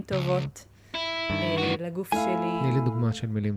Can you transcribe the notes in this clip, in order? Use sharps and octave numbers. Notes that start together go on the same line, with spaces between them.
C#2
E4
G2 D#3
A2 F#4
A3 E4 F5 G#5